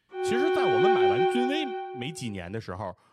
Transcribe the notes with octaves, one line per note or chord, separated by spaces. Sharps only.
F#4 G5